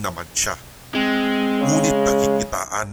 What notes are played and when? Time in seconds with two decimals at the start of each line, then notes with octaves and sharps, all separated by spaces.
0.95 G#3 C4
1.61 C#3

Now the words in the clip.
naman siya. Ngunit kakikitaan